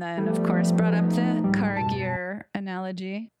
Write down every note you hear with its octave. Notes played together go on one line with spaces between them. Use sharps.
F3 G3 A3 B3
D#4
C#2 G#2 G3
F#2 B2 A5